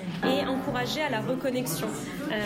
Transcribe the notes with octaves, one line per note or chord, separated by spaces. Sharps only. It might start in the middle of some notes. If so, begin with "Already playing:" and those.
A1 F#2 G4 G5 G#6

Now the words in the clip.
et encourager à la reconnexion.